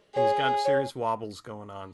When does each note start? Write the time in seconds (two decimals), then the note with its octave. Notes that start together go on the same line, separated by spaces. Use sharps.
0.16 G#4 C#5
0.65 C#5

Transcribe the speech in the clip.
and he's got serious wobbles going on.